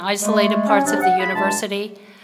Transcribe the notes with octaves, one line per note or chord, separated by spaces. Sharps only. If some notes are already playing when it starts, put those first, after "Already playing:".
G#3 A3
C#4
C3 F#3 D4
F#5
F4 G#4 B5
C#2 C3 G#3 D4 A5